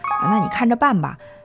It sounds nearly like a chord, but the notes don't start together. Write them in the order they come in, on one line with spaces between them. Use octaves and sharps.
C#6 D#6 G#5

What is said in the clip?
那你看着办吧，